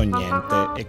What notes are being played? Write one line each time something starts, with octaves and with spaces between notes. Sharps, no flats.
B3
C#4
D4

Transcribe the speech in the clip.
niente e